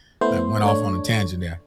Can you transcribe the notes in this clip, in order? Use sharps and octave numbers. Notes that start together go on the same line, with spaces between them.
A3 B3 E4 C5
A3 D4 C#5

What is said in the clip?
I went off on a tangent there.